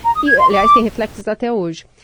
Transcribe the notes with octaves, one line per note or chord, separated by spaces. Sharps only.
A#5
D#6
G#6
C6
D6